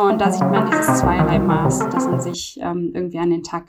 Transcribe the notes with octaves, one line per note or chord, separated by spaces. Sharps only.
A3
F#3
C#3
A3
D#4
C3
C2
D#3
C2
D#3
C3
A3
C4
C3